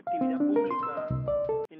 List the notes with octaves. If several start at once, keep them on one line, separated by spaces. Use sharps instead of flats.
F5
C4
D4
A#4
C6
E6
D#5
C2
D5
A4